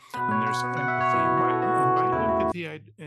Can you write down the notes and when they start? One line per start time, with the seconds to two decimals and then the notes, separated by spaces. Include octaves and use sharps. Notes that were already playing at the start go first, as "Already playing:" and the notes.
0.14 B2 B3 B4
0.31 C#5
0.47 F#5
0.64 B2 B3
0.77 F#5
0.88 E5
1.01 C#5
1.13 B2 B3 E4
1.25 F#4
1.38 F#4
1.50 A4
1.62 B2 B3 F#4
2.12 E2 C#3 E3 A3 E4
2.29 F#4